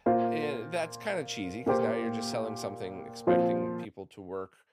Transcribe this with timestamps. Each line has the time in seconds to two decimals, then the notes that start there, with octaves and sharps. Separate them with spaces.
0.06 A#2 A#3 F4 C5
1.66 A#2 A#3 G4 C5
3.27 A#2 F3 C4 F4 C5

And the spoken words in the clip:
and that's kind of cheesy because now you're just selling something expecting people to work